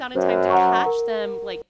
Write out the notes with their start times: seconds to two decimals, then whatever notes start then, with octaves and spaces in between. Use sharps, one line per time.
0.16 F#2 C5
0.50 F#5 A#5 C#6
0.86 A#4